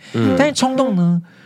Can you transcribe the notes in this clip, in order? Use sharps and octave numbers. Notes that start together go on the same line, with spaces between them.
C4
C4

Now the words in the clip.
嗯但是冲动呢，